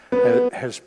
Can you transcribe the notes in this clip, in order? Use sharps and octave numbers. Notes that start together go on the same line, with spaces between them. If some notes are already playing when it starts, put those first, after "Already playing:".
B3